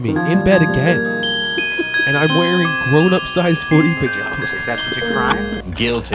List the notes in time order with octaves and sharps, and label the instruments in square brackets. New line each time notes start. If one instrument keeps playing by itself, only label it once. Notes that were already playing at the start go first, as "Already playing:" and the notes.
[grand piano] D#3
[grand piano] F3 [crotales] G#6
[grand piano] G3
[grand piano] F3 [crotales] G#6
[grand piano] G3
[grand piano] A#3 [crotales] G#6
[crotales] G7
D#7
G#6
[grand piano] C4 [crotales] G7
[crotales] D6
F7
F7
[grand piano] C4 [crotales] C7
[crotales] G6
G#6
G7
[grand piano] A#3
[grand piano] G#3 [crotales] G#6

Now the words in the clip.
me in bed again. And I'm wearing grown up sized footy pajamas. Is that such a crime? Guilty.